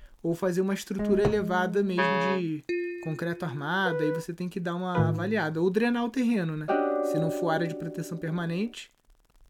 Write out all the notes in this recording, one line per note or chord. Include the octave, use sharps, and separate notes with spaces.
G#3
C#3
F4
B4
A2 D#3 F4 B4
C#4 D4 F#4 G4 D5 D#5